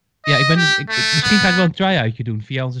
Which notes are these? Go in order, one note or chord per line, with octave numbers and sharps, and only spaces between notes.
D#5
G4
A3
B3